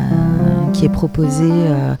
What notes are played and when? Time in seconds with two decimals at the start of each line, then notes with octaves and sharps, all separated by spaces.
0.10 E3
0.39 F3
0.67 G3
1.23 C4
1.42 E4
1.50 D4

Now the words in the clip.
qui est proposé,